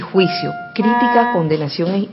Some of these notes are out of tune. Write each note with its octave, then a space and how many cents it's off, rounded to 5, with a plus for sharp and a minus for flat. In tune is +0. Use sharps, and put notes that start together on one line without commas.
F5 +10
B3 -40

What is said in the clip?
juicio. Crítica, condenación